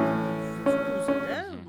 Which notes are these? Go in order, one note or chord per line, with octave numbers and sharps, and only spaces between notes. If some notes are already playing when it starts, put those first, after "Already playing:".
Already playing: A2 E3 C#4
C#4
C#4